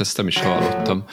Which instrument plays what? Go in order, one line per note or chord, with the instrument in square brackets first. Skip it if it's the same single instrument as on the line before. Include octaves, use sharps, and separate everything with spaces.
[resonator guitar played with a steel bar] F#3
[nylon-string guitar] F3 A3
B2 A3